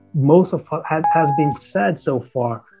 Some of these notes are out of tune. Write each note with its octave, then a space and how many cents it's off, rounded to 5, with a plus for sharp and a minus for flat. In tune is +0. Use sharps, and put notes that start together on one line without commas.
G#5 -5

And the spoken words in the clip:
most of what has been said so far,